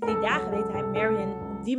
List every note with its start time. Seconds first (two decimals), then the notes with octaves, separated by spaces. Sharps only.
0.02 A#4
0.08 C#2 A4
0.30 F#3 A4
0.52 C#2 A4
0.74 C3 A4
0.96 C#2 A4
1.18 F#3
1.41 C#2